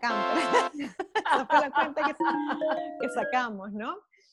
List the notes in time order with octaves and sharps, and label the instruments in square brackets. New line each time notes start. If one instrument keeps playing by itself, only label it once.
[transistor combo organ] C4 F4 A4 C5 C#5 E5
[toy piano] E4
D4
D#5
F5
B4
D5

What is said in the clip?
camper? Esa fue la cuenta que, sacamos, ¿no?